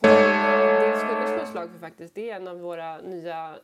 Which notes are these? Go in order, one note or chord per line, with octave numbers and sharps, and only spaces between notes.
G#2 A3 C#5